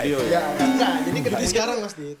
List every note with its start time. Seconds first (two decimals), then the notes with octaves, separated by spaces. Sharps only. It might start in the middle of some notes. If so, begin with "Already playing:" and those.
0.18 F3 G3 D#4
0.59 C4 C#4 D#4 F#5 A5